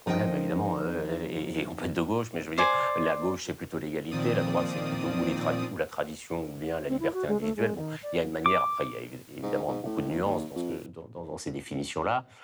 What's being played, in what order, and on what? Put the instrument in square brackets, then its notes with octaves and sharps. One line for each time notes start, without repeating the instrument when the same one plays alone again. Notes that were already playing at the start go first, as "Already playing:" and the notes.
[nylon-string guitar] F3 D#4 A#4 D#5 G5
[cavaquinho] C5 D5 G#5
[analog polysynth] A#2 D#3 F3 C4 D5 D#6
[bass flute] C4
E4
F#4
G#3
A3
G#3
D#3
D5
[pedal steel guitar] D6
[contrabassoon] G#2
G#2
A2
D#2
D#2
F2